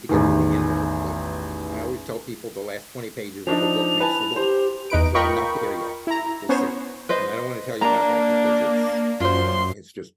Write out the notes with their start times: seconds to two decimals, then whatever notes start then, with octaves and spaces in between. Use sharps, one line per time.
0.09 A1 E2 D#3
3.47 F3 D4 D#4 F7
4.00 E4 B4 G#5 A5
4.36 G4 C5
4.90 E2 D#4 B4 D7
5.15 F4 A#4 D#5 G5 B5 C#6
6.07 E4 A#5
6.49 B3 C#4 C5 C#5
7.09 B4 C5 D#5
7.81 A#3 D4 A#5
9.20 F#2 F4 C5 C6